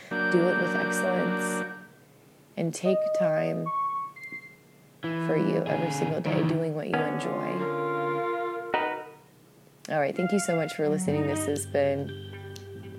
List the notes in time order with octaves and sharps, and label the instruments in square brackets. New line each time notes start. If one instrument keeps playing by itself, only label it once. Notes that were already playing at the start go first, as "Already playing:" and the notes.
[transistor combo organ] F#3 A#3 D4 [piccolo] G6
[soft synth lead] D#5
C#6
C7
[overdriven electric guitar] E3
D3 G#4
D#3 E3
[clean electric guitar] D3 C#4 [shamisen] B3
[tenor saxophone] F4
[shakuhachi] A#4
[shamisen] D#4 [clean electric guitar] F#4 B4
[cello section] F5
F#3
D#4